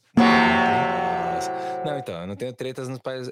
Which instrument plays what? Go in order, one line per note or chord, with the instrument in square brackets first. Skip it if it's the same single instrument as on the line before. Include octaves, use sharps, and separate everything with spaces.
[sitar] A2 C3 F#3 [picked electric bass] A#3 [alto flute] F#5